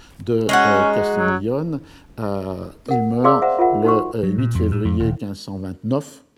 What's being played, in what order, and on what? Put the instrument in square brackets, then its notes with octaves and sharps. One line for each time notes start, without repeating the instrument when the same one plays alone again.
[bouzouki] G#3 D#4 F#4 [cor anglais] C#4
[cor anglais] F#3
[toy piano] A#4 F#5
G#4 D5 F5 C6 D6 E6
C5 E5 F#5 A#5
F4 A#4 E5 F#5
D#4 F#4 C#6
[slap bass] F#3
A#2
F2
A2
F2
D#1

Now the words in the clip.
de euh, Castiglione. il meurt le 8 février 1529